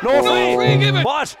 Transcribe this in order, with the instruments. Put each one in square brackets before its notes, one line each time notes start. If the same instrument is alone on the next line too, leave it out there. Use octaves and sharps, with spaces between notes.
[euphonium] B2
[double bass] C#3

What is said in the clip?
No no, free. given. What?